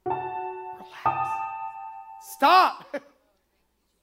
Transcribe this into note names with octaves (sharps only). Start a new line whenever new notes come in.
F#4 A5
G5 A5 D#6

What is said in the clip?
Relax. Stop.